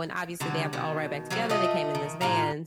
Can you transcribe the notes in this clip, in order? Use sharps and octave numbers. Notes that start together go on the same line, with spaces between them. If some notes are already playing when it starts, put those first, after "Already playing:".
D3 F#3 G3 F#4
B2 D#3
F#3 G3 C4 F#4
A3 F4 D#5
D#3
A2 G3 F4 A#5